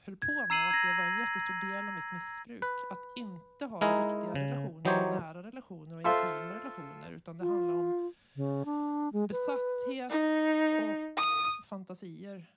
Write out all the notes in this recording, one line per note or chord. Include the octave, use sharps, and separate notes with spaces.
G#6
A#5 E6 C7 D#7 F#7
G#6 A#6
B4
G#3 D#4 E4 A#4 G#5
C#3
E3 F#3 D#4 G4 C5 C#5
F4 A4 C5 E5 F5 C6
F4
C#3
D4
G#3
B4
D#4
D#6